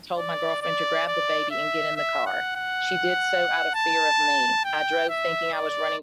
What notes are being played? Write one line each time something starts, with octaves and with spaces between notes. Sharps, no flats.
D5
D5
D5
E5
E5
F#5
F#5
A5
G5
E5
D5